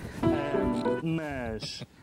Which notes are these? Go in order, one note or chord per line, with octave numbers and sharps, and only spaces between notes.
B2 E4
G3 D4
B2 B4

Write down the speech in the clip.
Ahm, mas,